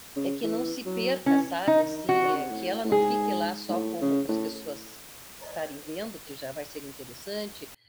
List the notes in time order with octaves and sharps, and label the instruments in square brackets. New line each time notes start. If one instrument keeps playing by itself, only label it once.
[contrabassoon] C#3
E3
F#3
[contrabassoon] E3 [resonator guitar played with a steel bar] C#4
[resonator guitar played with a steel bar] D#4
[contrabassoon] D#3
[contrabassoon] C3 [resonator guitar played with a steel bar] F#4
[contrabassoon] D#3
C#3
C3
A2
A2
[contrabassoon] G#2 [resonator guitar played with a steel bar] G#4
[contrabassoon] G#2
A2
C#3
A2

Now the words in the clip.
é que não se perca, sabe? Assim, é que ela não fique lá só como para as pessoas estarem vendo, que já vai ser interessante,